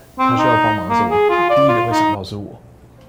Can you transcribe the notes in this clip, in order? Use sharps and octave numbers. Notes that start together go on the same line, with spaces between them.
C4
D#4
A#3
G#4
F4
D5
F4
D#4